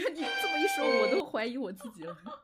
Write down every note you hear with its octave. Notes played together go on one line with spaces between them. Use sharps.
G5
A#3 C5 C#7